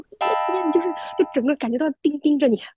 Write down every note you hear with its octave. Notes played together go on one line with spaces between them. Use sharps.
D#5 F5 G5 A5 B5 E6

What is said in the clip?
一点点，就是就整个感觉到盯盯着你，